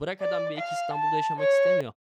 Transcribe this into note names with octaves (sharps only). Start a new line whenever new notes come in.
D5
F5
A5
C#5